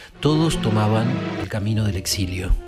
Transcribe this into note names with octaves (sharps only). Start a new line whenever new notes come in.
A2 F3 F#4
F4
G#2 D#3 F#3 E4
D#4